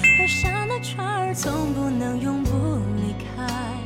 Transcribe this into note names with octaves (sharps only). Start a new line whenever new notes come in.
C7 E7